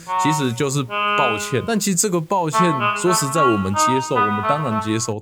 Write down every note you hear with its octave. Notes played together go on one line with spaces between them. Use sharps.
F#3
G#3
A3
G#3
A3
C#4
D#4
B3
A3
A3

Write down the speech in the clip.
其实就是。抱歉，但其实这个抱歉，说实在，我们接受，我们当然接受。